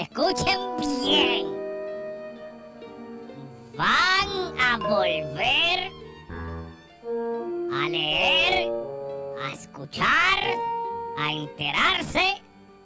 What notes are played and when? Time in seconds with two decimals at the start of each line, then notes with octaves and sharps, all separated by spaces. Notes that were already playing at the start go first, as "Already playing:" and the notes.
0.21 B3
1.04 G3 D#4 F4
1.47 D#5
4.21 D#2
4.81 D#5 C6
6.29 E2
7.04 A#3
7.40 F4
8.10 F#3
8.41 A#2
8.81 C#3
10.43 A#4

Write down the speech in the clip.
Escuchen bien. Van a volver a leer, a escuchar, a enterarse